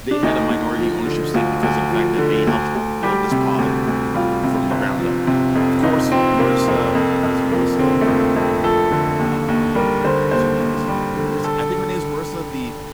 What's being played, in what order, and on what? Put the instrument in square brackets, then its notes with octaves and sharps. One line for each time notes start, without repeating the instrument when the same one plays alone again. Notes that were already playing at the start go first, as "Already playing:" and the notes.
[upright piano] D4
D2 D#4
D2
F3
D3
D2 F4
D2
F3
D3
D2
D2
G3 G4
C3
D2
D2
G3 F4
C3
G1
F3
C3
F2
G1 D#4
F3 C4
C3 A#3
F2
F2
F2
F3 A#3
D3 C4
A3
F2 A#3
F2
F3 A4
D3
D#2
D#2
G3 A#4
D3 C5
D#2 C5
D#2
G3
D3
A4